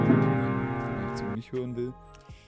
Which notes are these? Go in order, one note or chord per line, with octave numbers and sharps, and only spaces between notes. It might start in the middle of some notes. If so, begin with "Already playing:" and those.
Already playing: A#2 D#3 G#3 C4
C3